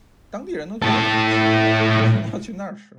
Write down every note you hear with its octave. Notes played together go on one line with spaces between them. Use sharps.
A2 A4